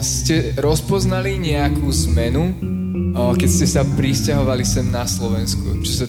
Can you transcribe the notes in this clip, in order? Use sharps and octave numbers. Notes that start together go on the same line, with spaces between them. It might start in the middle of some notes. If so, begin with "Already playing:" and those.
Already playing: C2 C3
B1 B2
A#1 A#2
A#1 A#2
B1 B2
C2 C3
C#3
D2 D3
D#2 D#3
E2 E3
E2 E3
B2
C2 C3
F#2 F#3
F2 F3
F#3
F2 F3
E2 E3
D2 D3
C#2 C#3
G#1 G#2
A1 A2
G#1 G#2
C#2 C#3
G1 G2
F#2
F2
F#2
G1 G2
C#2 C#3
D2 D3
E2 E3